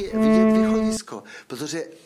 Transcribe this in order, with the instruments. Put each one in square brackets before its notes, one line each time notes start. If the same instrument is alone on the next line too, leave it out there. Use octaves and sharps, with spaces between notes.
[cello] A3